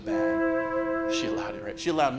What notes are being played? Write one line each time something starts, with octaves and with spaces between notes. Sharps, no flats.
E4 C5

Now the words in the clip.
bad. She allowed it, right? She allowed